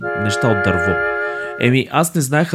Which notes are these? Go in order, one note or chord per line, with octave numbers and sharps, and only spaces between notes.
F4 G#4 D5 F6